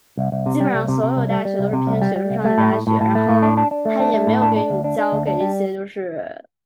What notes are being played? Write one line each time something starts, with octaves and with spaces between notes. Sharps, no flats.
C2
C2
C3
G3
C2
C3
C3
C2
G3
G3
C2
C3
C2
G3
G3
C2
A3
A2
A2
A2
A2
A3
A2
D4
D4
D4
A3
D4
A3
A2
D4
D4
D2
D4
D4
D2
D4
G3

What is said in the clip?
基本上所有大学都是偏学术上的大学，然后他也没有给你教给一些就是